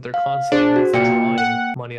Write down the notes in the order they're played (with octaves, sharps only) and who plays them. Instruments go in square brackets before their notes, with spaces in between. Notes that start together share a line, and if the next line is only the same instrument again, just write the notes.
[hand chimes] F5
[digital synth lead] D4 [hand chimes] G#4 C5
[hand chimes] F#4
[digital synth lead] A#2 [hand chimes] A#3 G5 C#7
[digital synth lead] F#5